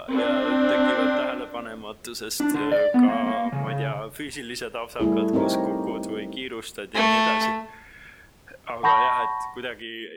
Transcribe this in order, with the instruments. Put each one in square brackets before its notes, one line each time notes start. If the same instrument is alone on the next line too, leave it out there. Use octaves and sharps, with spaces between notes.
[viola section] C4 D4
[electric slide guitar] D4
D3
D5
B3
A#3
A#3
C#3
C#3
[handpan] G3 A3 E4 G#4
C4 D#4 G4 A#4 C#5
[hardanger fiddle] A3
[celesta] F#5 A5 B5 C#6 G6 A#6